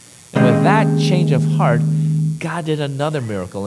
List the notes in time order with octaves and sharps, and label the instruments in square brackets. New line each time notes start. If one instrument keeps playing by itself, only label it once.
[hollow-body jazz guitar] D#2 C#3 G#3 C4 D#5